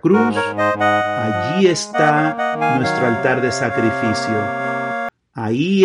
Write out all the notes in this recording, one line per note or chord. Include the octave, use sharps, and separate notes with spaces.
G#2 F#4 A#4
A#4 C#5
G#2
C5 D#5
G#2
D#5 F#5
G#2
F3
G#3
A#3 D#5 F#5
C#5 F5
A#3
D#5 F#5
D#3
F5 G#5
F#3 C#5 F5
C3
C3
C3
A#3
C3
A#3